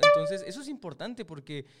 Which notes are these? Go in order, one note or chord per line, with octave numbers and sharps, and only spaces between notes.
D5